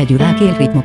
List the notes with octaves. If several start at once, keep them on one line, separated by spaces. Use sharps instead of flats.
A3